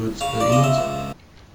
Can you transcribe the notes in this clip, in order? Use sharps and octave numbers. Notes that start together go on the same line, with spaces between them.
C#3 F5
D5
F3 D#5
E5
C#2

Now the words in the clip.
wird, erinnert.